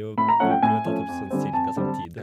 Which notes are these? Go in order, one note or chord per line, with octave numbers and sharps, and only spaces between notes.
A2 B5
A#5
F3 A3 C#4 F#5
G5
A2 G#5
F3 A3 C#4
F2
D3 G3 C4
F2 A5
D3 G3 C4